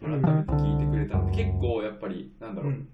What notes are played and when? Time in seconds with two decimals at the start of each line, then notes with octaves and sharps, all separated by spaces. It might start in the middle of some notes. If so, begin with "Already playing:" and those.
0.24 D#3 F3
0.48 C2 D3
1.14 C#2 F#2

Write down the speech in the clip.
改めて聞いてくれたので、結構やっぱりなんだろう、うん。